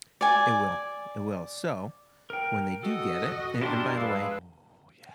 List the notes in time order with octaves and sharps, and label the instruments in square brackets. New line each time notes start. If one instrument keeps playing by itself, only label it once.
[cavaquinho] D5 G#5
[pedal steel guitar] A#4 G5
[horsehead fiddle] F#4 D#5 [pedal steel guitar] A4
[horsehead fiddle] D4 A#4 [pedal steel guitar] E4 G4 C6
[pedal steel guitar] G#3 F5 E6 [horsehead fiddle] B4